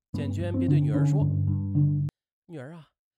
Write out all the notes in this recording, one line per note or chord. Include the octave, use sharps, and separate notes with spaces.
G2 B3
G2
C4
D3
D3 C#4
G2
G2
D3